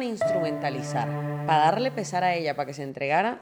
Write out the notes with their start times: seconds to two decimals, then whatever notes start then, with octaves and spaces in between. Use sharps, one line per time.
0.21 D3 E5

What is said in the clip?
a instrumentalizar para darle pesar a ella para que se entregara,